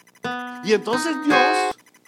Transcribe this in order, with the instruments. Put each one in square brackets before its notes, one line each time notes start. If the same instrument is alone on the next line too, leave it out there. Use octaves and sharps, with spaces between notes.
[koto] B3
D#4
[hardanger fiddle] F#4 [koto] G#4 C5 G#5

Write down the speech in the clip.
Y entonces Dios,